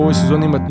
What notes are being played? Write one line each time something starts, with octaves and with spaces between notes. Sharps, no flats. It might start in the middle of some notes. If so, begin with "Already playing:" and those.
Already playing: F2 G3
F2
F2